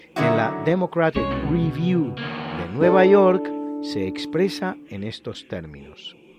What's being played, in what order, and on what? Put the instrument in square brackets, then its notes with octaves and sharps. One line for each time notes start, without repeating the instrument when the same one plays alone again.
[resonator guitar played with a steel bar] D3 D#3 F#3 C#4 E4 F#4
[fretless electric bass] C2 G#3 C#4 [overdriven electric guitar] C#5
[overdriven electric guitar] B2
[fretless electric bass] C#3
[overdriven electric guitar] E2 A#3
[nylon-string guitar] D4 E4 A4 B4 C#5 D5